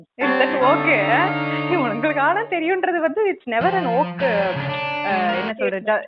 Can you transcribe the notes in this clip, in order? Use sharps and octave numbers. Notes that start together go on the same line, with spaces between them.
G3 C4 C#5 F#5 A5
D3 D#4 A4 C#5 F5
F5
F3
A3 C#5 A#5
C#3 D4
D4
G#3
F#4 A#4